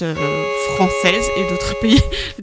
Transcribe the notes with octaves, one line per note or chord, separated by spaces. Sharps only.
G#4 C#5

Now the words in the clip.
euh, française et d'autres pays. Je